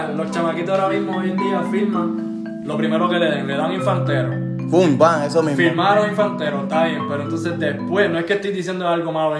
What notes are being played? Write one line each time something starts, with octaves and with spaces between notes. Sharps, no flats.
G3
B3
D3
E4
G3
B3
A3
E4
E3
E3
A3
E4
F#3
C4
C3
E4
F#3
C4
F#3
B3
D3
E4
F#3
B3
G3
B3
A2
E4
G3
B3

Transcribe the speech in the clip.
los chamaquitos ahora mismo hoy en día firman lo primero que le den, le dan infantero. ¡Pum! van, eso mismo. Firmaron infantero, está bien, pero entonces después, no es que estoy diciendo algo malo de